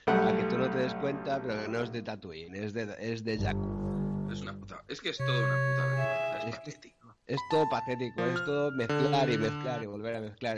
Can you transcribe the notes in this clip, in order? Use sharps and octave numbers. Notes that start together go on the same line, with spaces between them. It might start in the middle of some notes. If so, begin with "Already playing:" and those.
B1 B2 G3 A3 F#5
G1
C3 C#5
G#4 E5
B5
A5
F3
F6
D3